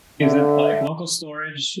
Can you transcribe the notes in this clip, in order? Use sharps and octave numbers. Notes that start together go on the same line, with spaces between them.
D3 E5
F5
E5